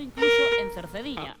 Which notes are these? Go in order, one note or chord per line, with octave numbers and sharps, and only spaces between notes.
A#4